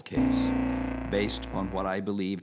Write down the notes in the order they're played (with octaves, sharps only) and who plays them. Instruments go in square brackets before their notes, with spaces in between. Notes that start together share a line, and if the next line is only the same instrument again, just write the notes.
[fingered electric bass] A#1 C4